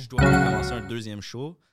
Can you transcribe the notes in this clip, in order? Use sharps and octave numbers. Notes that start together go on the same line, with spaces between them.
C#2 C#3 F#3 F5 F#5
F#5